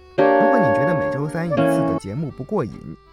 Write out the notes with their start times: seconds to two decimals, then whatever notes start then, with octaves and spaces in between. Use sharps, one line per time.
0.18 A#3 D4 G4 C#5
1.50 D5
1.57 E3 A#3 C#4 C#5